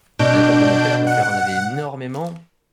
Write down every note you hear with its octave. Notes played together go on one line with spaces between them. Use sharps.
B2 D4 G6 D7
F#5